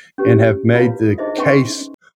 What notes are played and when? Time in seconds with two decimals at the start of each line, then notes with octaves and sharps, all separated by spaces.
0.18 C#4 G4 B4
0.75 E4 F4 B4 C#5 F5
1.04 A4
1.18 D#4 G#4 C5 D#5 E5
1.38 C#4 B4 G#5 C6 C#6